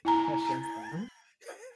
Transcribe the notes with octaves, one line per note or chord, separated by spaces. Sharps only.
E4 G#5 A#5